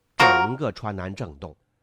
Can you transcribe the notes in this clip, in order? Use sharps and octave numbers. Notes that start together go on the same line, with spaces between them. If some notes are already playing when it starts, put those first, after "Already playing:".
F3 A#3 F#4 A#4